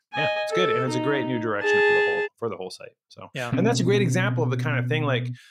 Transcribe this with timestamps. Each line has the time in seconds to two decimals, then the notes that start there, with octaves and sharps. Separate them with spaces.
0.13 D#5 G#5
0.51 A4
0.89 D#4
1.62 G#4 A5
3.52 B2 C4 C#4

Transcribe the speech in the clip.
yeah, it's good, and it's a great new direction for the whole for the whole site. So yeah, and that's a great example of the kind of thing like